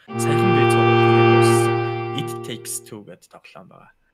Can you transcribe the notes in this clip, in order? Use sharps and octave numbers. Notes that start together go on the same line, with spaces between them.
A#2 G4